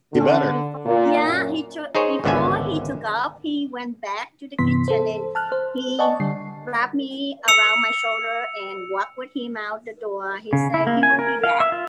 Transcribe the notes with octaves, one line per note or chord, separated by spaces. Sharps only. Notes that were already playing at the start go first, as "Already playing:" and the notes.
D3
A#2
F#2
D#4 G#4 C5 C#5
G#1 C#2 D3 B3 E5 G#5
G2 C3 E3 B3 C6 B6
A4 C5
A5 F6 F#6
C5
D5 D#5 F#5 G#5 A5 C#6
D3 G3 C7
E6 C#7 F7
C#3
E4
A#3
G#5
A#4
F5
E5
F4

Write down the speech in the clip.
You better. Before, yeah, he took before he took off, he went back to the kitchen and he wrapped me around my shoulder and walked with him out the door. He said he will be back.